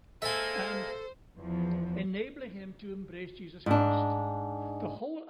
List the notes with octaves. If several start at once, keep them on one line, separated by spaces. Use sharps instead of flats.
G#3 A#3 A4 C5 E5 G#5
E2 F3
G#2 D4